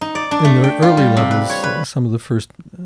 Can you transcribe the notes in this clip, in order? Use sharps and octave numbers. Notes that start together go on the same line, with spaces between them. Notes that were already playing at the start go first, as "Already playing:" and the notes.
D#4
D5
D4
A3
G5
F4
G3
C3
B4
C#5
B4